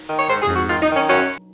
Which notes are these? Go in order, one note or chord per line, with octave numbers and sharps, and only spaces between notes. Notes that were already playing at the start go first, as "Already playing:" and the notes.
D#3
C#5
G#2 C5
G#4
G#2
F#4
D#3 F4
D#4
D#3
C#4
F#2 C#4